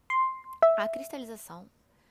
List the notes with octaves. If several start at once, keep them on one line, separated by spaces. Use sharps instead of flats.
C6
E5